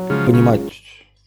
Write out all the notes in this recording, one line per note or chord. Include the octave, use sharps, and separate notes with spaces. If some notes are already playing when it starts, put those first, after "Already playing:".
Already playing: F#3
C#3 F3 G#3
F4
C#3
C#4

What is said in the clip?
понимать,